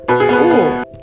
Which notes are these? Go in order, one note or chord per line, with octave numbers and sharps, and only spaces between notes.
B2 B4
G#4
B3 B4
B3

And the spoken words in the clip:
を